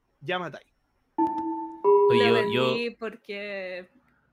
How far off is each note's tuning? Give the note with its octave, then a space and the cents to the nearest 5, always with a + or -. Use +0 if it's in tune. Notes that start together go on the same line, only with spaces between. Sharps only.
E4 -20 A5 +10
G#4 -35 B5 -15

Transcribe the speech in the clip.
Yamatai lo vendí porque